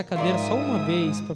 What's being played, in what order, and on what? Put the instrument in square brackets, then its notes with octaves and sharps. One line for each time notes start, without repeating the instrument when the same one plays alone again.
[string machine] G#2 D#6 [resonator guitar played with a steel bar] F4 A#4 D5 [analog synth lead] E5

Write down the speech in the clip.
a cadeira só uma vez para